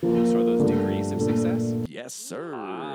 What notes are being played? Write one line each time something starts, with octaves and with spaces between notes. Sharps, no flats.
F3 A#3 F4 A#4
G2 D3 A3 D4 A4
A#2 A3 D4 A4